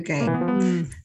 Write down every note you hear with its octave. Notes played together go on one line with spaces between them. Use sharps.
A#3
E3
B3
F3
B3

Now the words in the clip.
game. Mm.